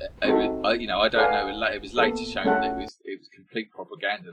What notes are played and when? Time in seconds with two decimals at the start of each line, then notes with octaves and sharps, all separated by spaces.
0.25 C4 D#4 F#4 A4
1.16 A4 B4 D5 F5 F#5 G#5
1.98 A#3 B3 A4
2.44 A3 C#4 A4 F#5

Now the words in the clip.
it, was, I, you know, I don't know. It was later shown that it was it was complete propaganda.